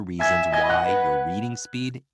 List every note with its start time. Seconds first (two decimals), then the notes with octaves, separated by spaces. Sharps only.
0.20 E5 G#5 G#6
0.52 D#5 G#5 G#6
0.69 F#5 F#6
0.85 B4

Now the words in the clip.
reasons why your reading speed